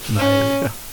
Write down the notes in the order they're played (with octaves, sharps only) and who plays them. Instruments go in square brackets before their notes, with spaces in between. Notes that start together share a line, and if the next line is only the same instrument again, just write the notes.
[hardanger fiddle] C#4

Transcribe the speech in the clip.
Nei.